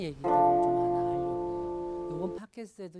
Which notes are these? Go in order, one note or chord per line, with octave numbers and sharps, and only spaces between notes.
F3 A3 D4